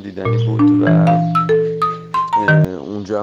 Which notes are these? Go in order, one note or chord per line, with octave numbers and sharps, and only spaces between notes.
A#2
D4
E3
F5
E6
A4
D#6
C6
A#5
D#3